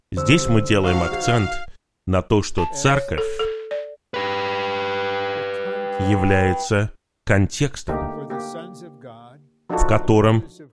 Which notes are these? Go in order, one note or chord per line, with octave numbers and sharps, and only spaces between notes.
C2 D3 C5 E6
D#4 F#4 F5
A5
C#5
A4
A4
D5
G4 B4
D3 A3 A#3 D#4 G4
A#3 G4
F3 D4 D#4 F4 F#4 A4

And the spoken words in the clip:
здесь мы делаем акцент на то, что церковь является контекстом, в котором